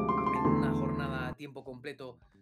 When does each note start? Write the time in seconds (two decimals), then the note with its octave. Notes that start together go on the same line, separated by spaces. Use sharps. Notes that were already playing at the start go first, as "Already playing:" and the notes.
Already playing: D2 C3 F3 G#3 D6
0.09 C6
0.18 D6
0.26 C6
0.36 A5
0.44 E2 D3 A3 C6